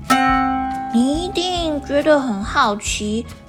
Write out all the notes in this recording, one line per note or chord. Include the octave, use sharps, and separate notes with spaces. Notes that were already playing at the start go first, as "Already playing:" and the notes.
C4 F#5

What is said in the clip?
你一定觉得很好奇。